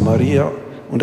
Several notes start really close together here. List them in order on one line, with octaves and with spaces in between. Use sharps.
G2 D3 F3